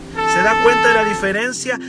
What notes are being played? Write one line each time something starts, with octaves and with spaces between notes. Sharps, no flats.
A4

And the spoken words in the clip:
¿Se da cuenta de la diferencia?